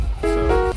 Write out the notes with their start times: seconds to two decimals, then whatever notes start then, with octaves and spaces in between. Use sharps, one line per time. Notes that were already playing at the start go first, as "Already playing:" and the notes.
0.23 E4 G#4
0.49 F#4 A#4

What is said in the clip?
So,